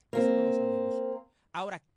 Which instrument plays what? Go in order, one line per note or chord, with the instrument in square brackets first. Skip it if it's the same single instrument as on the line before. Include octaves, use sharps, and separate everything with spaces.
[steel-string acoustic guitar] A#3 C4